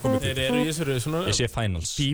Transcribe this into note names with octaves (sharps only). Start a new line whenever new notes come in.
C4
B3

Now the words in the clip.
að koma með Þeir eru í þessu svona Ég sé finals.